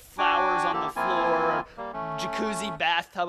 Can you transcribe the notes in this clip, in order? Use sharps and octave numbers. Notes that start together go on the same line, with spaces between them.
D4 F#4 G5 G#5 D6
D3 A#3 G4 A4
F3 A#3 C4 E4 F4 G#5
G3 A#3
A3 C#4